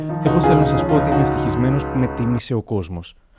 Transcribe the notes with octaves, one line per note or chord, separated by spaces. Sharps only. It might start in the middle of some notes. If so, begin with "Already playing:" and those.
Already playing: D#3
F3 D#4
C#2 D#4 F#4
C#2 F4 G#4
C#3 D#4
F3 C#4
F4
C#2 D#4
D#4 F#4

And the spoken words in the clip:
Εγώ θέλω να σας πω ότι είμαι ευτυχισμένος που με τίμησε ο κόσμος.